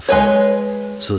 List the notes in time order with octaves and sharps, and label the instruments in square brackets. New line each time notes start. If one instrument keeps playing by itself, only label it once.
[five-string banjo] G#3 B4 C#5